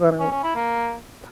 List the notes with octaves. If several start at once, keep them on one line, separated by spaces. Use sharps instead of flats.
C#4
C#4
E4
A#3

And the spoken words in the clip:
on her?